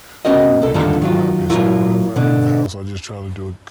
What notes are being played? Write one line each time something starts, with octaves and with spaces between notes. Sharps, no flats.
B3 C#4 F#4 A#4 D#5
C2 A4
D#2 D3 G3 F4 A4 A#5
D#3 F#3 F4
A#2 F#3 E4 F4 A#4
B2 D3